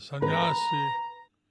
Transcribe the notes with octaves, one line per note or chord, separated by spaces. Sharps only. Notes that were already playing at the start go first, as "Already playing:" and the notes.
B4 A#5